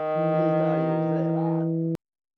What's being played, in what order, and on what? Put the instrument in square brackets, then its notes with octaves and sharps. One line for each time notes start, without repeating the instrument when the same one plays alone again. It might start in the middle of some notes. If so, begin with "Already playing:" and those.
Already playing: [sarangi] D#3
[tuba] E3